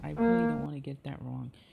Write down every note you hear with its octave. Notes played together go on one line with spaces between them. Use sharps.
A#3